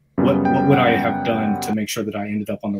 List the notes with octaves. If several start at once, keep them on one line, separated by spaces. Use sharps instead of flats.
F#2 C#3 G3 B3
G5
F#5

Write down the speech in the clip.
what, what would I have done to make sure that I ended up on the